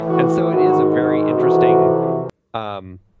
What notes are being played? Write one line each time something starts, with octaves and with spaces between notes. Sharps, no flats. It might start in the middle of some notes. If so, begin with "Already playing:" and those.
Already playing: A2 E3
F#4
G#2 D#3 F#4
F2 C3 E3 F#4